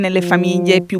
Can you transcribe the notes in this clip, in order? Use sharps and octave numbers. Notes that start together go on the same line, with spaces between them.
F3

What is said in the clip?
nelle famiglie più